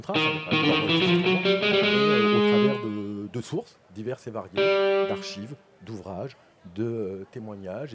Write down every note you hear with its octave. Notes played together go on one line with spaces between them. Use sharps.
D#3
D#3
D3
D#3
E3
F#3
F3
F#3
G3
G#3
G3
G#3
G3